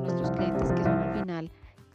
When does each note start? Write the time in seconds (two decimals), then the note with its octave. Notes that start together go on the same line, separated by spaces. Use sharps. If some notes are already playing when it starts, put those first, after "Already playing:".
Already playing: C3
0.08 F3
0.24 C2
0.39 C2
0.55 C3
0.70 F3
0.85 C2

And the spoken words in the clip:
nuestros clientes que son al final